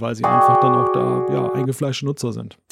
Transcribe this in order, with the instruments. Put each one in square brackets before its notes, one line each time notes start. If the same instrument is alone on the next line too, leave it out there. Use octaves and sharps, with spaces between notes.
[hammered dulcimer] F#4 G#4 D5 G5